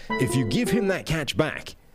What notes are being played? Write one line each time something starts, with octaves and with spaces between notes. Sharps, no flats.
A3 B5
F4
B3
G4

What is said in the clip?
If you give him that catch back